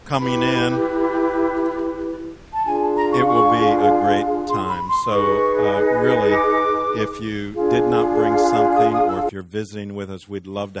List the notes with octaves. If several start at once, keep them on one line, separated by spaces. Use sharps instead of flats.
E4 G4 B4 B5
A5
D4 F4 G#4 G#5
A5
A#5
C#6
C#6
C6
B5
C6
D#4 G#4 B4 C#6
D6
D4 F4 G#4
D#6
D#6
E6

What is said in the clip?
coming in it will be a great time. So, uh, really, if you did not bring something or if you're visiting with us, we'd love to